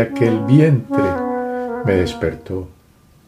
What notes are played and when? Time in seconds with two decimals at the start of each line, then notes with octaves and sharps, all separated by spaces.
0.08 C#4
0.26 B3
0.35 C#4
0.89 C#4
1.15 B3
1.68 A#3
1.76 B3
1.84 A#3
1.91 B3
2.00 A#3